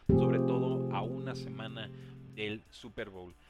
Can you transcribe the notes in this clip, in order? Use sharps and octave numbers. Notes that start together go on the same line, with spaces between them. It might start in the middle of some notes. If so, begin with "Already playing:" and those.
C3 F3 A3 C4 G4 G#4